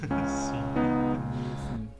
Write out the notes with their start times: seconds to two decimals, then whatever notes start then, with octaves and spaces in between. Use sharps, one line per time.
0.10 C#2 C#3 G#3 C#4
0.76 B3 D#4